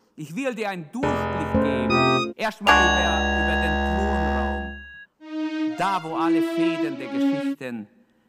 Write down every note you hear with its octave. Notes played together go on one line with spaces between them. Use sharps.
F1 G#4 D5
A3 C#4 C5
C3 F4 G4 D#6
C#2 G#3 D4 F#4 G#6 F7
D#4
F5
E4
C#4